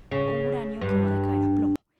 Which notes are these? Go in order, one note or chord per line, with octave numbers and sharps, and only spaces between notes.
C#3
G2